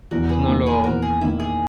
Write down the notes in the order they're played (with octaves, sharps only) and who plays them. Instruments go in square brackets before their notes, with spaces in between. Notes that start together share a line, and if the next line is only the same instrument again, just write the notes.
[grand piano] E2 [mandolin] F#4 A#4
[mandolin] G#4 B4
[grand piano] D#3 A#3
[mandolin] G#4 B4
[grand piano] E2 [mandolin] F#4 A#4
[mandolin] G#4
[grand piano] D#3 A#3 [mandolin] E4
[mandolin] G#4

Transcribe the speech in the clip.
pues no lo,